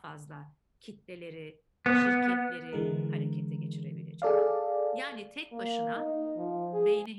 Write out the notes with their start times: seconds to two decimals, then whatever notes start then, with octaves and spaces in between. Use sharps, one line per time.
1.86 B3
2.73 D3 E3 G#3 A#4
4.22 G#4 A4 D5 F5
5.52 A#3
5.96 D#4
6.36 F3
6.73 G#4